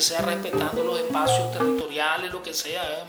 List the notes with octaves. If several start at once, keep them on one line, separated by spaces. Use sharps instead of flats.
G3
F#2 D3 D4 G4
A#3 B4
C#4
A#2 C5 F#5
C4 A#4 D6